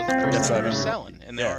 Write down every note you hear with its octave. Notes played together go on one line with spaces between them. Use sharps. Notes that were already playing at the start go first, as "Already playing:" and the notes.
Already playing: F4
C4
C#3
A3
A3
C#3